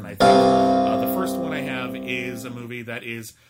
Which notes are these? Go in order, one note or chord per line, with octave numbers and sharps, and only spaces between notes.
C2 G2 A4 F5